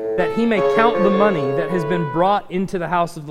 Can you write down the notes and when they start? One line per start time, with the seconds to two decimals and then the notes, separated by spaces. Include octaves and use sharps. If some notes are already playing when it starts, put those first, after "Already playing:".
Already playing: A2
0.18 A4
0.57 C#3 C#5
0.76 D3
0.94 F3 C#5
1.13 D3
1.32 C#3
1.70 A2 B4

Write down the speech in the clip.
that he may count the money that has been brought into the house of the